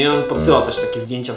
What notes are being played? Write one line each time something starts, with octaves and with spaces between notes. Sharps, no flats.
B4
D#2
G4
B4